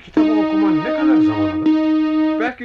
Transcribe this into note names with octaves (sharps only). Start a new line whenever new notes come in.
D#4
D#4